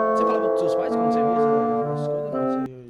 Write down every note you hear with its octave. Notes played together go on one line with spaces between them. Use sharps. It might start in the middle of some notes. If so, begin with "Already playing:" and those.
Already playing: F2 A3
E3
F2
E3
D3 A#3
D3
D3
D3
D3
D3
C3 C4